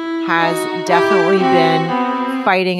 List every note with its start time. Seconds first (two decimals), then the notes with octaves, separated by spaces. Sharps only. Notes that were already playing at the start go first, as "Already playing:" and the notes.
Already playing: E4
0.38 D#4 F#4
0.88 E4 G4
1.39 C4 F#4
1.88 B3 C4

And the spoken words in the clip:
has definitely been fighting